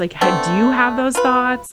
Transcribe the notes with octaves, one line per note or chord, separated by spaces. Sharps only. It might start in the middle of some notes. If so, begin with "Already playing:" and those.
A3 B3 C4 D4
F4 B4